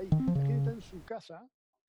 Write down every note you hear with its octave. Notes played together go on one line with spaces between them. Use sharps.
D#3
C4
F3
C#3